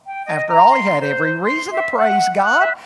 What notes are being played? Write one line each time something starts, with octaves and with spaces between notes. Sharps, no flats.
G5
D#5
A#5
C6
C5
C6
E5
F#5
F#6
E5